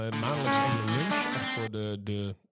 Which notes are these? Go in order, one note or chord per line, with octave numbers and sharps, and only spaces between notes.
D3
A#2
A#2
A2 C#4
A2
A2
E3
G#3
A3 D4
B3
C4
C4